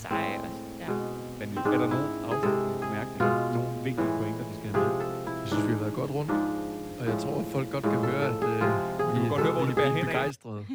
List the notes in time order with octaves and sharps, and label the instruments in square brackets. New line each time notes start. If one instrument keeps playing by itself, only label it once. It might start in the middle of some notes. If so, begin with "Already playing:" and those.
[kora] A2 G#3 C4
B2 G#3
C4
G#2 G#3 D4
E4
G#4
C3 G#3 A4
G#4
B2 G#3 F4
A2 E3 G#3
C3 F3 G#3 G#4
A4
E4
G#2 E3 G#3 D4
G#2 F3 G#3 D4
A2 F3 G#3
A2 F3 G#3
A4
A4
G#4
C3 F3 G#3 F4
G#4
B2 G#3 A4
G#4
G#4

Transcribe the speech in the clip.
seje. Og, ja. vanvittig. Er der nogen afsluttende bemærkninger? Nogle vigtige pointer, vi skal have med? Jeg synes, vi har været godt rundt, og jeg tror, folk godt kan høre, at øh, vi, kan godt høre, hvor vi, det bærer vi er begejstrede.